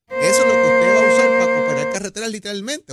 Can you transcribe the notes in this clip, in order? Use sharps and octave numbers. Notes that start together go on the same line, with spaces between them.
A#3 C5